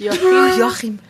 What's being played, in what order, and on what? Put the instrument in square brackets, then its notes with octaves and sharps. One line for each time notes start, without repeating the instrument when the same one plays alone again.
[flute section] F#4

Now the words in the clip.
Joachim. Joachim.